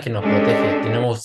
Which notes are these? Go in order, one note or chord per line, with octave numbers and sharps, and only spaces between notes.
G#3 C#4 D4 G4 A4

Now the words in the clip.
que nos protege, tenemos